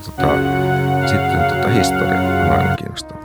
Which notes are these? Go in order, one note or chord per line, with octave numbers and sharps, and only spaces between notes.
F#2 C#3 F#3 F#5
F5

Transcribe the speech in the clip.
tota, sitten tota, historia on aina kiinnostanut